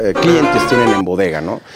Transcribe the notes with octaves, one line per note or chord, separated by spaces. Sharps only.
D#3 F3 F#3 B3 C#4 G4
B2
D4 F4
D2 F4 C#5
B4
G4